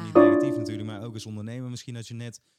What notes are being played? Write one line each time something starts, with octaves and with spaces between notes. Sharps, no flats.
D4 E4 F4 C#5 D5 D#6